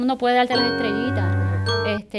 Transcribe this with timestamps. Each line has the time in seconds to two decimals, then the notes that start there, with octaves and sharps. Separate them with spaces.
0.52 F#2 C#3 F#4 A#4 C#6 G6
1.04 G2 C#4
1.66 A3 A#4 D6 G6